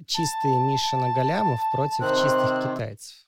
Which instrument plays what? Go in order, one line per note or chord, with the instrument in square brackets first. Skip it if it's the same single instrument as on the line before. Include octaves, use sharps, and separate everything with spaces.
[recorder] A5
[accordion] C3 D#3 C4 [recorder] F#6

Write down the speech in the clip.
Чистые Мишина Галямов против чистых китайцев.